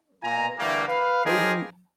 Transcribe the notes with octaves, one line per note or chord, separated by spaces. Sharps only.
A#2 F4 G#5 A#5
D3 E3 G3 A3 A#3
B4 F5
F3 D#4 F4 G4 G#4 A#4